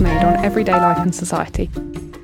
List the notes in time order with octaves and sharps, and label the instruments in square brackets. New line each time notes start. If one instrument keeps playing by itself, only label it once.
[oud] C#4 F4 A#4
[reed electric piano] F5 A5 E6